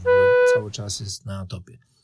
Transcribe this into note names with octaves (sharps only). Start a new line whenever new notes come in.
B4